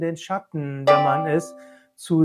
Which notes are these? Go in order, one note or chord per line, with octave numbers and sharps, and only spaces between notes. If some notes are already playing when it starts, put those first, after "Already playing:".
C4 G4 D5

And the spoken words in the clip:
den Schatten, wenn man es zu